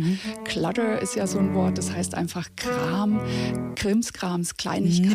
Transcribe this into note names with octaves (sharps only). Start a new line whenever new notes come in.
A3
B3
F#2 D3 F#3
B3
E2 B2 G#3 B3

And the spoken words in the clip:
Mhm. Clutter ist ja so ein Wort, das heißt einfach Kram. Krimskrams, Kleinigkeiten.